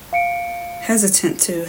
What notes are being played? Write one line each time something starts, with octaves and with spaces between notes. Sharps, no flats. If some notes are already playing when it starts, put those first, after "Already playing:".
F5 C#7 D7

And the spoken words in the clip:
hesitant to